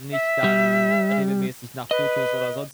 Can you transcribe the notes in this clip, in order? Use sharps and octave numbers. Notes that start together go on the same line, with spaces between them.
E5
G3
B4 D#5